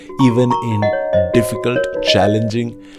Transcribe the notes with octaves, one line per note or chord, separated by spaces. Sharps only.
F#4
A#5 C#6
F#4
A#4 A#5 C#6
D#4
D#5 F#5
C#5
C5 D#5
F#4
F#4
A#4 C#5
D#4
D#5
C#5
D#5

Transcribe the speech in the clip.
even in difficult, challenging,